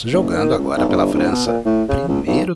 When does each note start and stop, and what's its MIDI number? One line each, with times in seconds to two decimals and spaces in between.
0.13 0.34 30
0.37 0.54 51
0.58 0.71 37
0.76 0.86 35
0.89 1.11 31
1.13 1.31 26
1.32 1.44 47
1.46 1.58 46
1.65 1.83 45
1.89 2.04 49
2.08 2.20 37
2.27 2.41 35